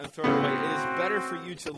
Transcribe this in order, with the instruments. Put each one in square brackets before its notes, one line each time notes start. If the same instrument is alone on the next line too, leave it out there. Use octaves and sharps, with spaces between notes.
[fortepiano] A2 C#3 B3 [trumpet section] C4 F#4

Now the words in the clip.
and throw it away. It is better for you to